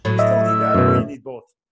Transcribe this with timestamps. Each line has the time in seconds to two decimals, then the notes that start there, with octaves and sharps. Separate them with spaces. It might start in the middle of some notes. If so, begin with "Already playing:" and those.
0.05 A2 F#3
0.19 D#5 E5
0.46 E6
0.75 F#2 B2